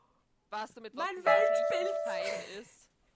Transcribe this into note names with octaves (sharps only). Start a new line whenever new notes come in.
D5 E5